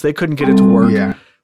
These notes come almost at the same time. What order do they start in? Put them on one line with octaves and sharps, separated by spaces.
C4 G3 A4